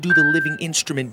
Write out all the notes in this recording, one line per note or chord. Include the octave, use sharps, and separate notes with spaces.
G6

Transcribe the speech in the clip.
do the living instrument